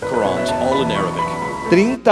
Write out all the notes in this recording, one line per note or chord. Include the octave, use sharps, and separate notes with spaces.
F#1 B4
B4
B2 C#5
E5
E1 A5
E3 B5
B1 C#6
B3 B5
C#2 B5
A3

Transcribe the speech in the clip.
Qurans, all in Arabic. 30